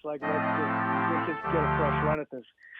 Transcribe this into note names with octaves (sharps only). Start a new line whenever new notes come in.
A2 F3 A3 C4 D#5
A4
G4
A4
D2 D3 F3 A3 G4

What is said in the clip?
Like let's just let's just get a fresh run at this.